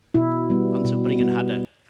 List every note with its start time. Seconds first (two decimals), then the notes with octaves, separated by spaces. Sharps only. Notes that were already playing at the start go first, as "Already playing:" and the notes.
0.14 B2 E4
0.50 G3 B3
0.85 B2
1.20 G3 B3